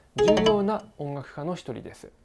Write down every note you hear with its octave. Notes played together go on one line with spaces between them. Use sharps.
G#4
D#4
F#3
E4